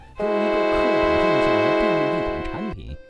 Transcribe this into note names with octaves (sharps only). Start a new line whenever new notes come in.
G#3 E4 F#4 C5